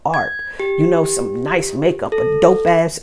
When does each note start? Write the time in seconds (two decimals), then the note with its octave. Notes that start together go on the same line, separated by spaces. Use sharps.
0.14 G#6
0.60 G4
2.12 A4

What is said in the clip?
art, you know, some nice makeup, a dope ass